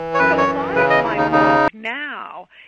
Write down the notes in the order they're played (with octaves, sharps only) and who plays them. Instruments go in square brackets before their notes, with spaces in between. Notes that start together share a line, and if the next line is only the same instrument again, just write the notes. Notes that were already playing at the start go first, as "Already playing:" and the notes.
Already playing: [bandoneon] E3
C#5
F#2 B4
C#5
E3
C#3 B4
D#5
D#2 E4
D#4
C#3 D#4